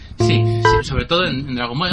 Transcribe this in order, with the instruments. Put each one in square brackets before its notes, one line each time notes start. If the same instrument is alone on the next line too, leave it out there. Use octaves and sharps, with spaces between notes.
[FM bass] A2 [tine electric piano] F4
[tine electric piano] A4 B5 G6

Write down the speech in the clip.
Sí, sí, sobre todo en, en Dragon Ball.